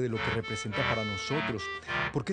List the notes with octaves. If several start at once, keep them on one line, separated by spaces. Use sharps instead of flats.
D#2 C#3 F#3 A4
A4
E2 B2 G3 A4
A2 F#3 A3
G4
D2 C3 D#3 G3 F4